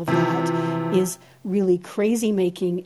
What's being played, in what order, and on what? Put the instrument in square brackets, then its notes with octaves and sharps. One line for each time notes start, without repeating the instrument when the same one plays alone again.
[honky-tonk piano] C3 F3 [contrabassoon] E3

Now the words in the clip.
of that is really crazy making.